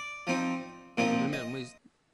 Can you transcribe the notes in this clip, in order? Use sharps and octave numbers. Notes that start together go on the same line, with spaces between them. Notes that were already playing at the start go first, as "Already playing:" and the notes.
Already playing: D5
F3 C4 D#4
A#2 F3 C4 D#4
D#5